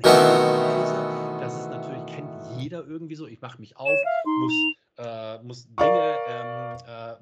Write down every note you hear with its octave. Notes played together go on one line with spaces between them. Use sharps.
B2 D#3 E3 A3 B3 C4
C#5 E7
E5 F5
D#4 C6
F7
A#4 D5 F5 C#6